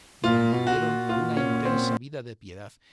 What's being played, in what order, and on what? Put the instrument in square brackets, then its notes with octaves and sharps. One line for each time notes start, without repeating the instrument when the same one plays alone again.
[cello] A#2 [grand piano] F4
[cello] B2
[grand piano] F#4
[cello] A#2
[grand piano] F4
C#4
C4